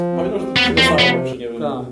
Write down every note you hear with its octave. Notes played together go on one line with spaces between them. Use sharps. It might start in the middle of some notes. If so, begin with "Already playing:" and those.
Already playing: F3
C4
C4
E2 B3
F3 C4
C3 B3